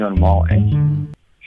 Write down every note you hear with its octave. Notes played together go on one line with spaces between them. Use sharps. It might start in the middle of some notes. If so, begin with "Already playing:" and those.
E2
G#2
D3